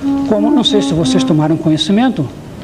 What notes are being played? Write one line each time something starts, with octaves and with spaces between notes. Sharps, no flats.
C#4
D4
C#4
C4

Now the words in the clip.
como, não sei se vocês tomaram conhecimento,